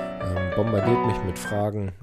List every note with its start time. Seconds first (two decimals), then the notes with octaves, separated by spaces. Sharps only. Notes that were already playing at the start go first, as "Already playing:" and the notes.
Already playing: B2 F#3 C#4 D5 E5
0.21 D5
0.36 C#5
0.52 D5
0.67 D5
0.78 E5
0.83 B2 F#3 B3 F#5
0.95 B5
1.04 A5
1.45 G6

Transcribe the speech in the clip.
ähm, bombardiert mich mit Fragen.